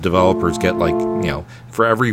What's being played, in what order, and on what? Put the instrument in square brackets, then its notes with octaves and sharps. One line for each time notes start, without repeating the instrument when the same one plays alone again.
[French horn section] A3 F4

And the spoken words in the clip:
developers get like, you know, for every